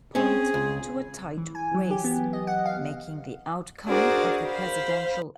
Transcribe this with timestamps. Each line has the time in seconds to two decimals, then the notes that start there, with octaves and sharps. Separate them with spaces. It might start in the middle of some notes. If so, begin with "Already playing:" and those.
0.15 C4 C#4 G#4
0.54 C#2
1.38 E3
1.55 G#5
1.74 F#3
1.90 G4
2.04 B3
2.33 D#5
2.47 F#5
2.65 F5
3.87 D4 F#4 G#4 A#4 C5 D5
4.45 C5 F5 B5